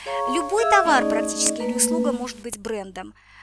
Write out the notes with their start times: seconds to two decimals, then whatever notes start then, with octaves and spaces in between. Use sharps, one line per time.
0.06 G#4 C#5 F5 A#5 C#6
0.58 G#4 E5 F5 E6
0.85 A3 C#4 D#4 G#4 D5 D#5
1.60 A3 A#3 B4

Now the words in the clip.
Любой товар практически или услуга может быть брендом.